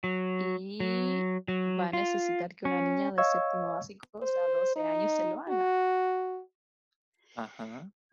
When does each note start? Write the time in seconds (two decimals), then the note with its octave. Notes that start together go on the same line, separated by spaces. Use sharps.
0.04 F#3
0.80 F#3
1.48 F#3
1.93 F4
2.65 C#4
3.18 C#5 D#5 F5 C#6 E6 G#6
4.22 C5
4.76 D#4
5.49 F#4